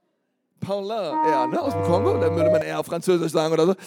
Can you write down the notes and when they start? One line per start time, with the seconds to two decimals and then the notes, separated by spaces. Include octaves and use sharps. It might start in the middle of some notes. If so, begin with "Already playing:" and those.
1.11 D#4
1.64 G2
2.39 D#5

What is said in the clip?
Paulin, ja, ne, aus dem Kongo, da würde man eher auf Französisch sagen oder so.